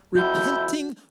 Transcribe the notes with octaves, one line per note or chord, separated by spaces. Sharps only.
F2 E4 F#4 G6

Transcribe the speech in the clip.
repenting